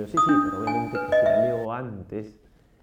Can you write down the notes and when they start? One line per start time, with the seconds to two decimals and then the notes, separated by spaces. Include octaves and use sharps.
0.17 D#6
0.29 D4
0.67 G#5
0.95 B4
1.12 D#5
1.26 E5